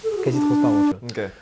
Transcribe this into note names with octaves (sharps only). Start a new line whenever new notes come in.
A4
G#4
F#4
E4
D4